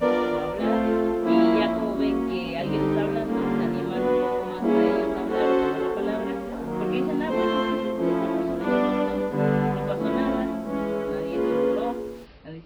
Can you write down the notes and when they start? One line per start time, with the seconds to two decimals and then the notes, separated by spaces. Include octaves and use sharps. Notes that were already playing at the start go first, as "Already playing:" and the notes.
Already playing: B3 D4 F4 A#4 D5
0.57 A3 C4 F4 A4
1.24 F3 A#3 C#4 E4
1.91 F#3 A#3 C#4
2.58 D3 G3 C4 D#4 G4
3.26 D3 G3 A#3 C#4 F4
3.93 B3 D4 F#4 B4
4.60 G3 A#3 C#4 E4 G#4
5.27 C#4 F#4 A4 C5
5.94 G3 A#3 C#4
6.61 D#3 F#3 A#3
7.29 A3 C4 F4 A4 C5
7.96 F3 A3 C#4 E4
8.63 G3 B3 D4
9.30 D3 G3 B3
9.97 F3 A3 C#4 E4
10.64 E3 G#3 C#4
11.31 A#3 C#4 F4 G#4 B4